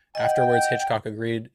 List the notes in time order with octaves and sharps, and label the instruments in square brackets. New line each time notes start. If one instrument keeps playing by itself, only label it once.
[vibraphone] D#5 F#5 [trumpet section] G5